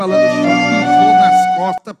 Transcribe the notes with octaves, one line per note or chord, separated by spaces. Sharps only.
B2 F#3 D4 D#5
F5
F#5